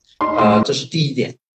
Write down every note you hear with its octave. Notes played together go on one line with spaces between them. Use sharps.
D#4 C6
A2 C6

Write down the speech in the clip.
呃，这是第一点。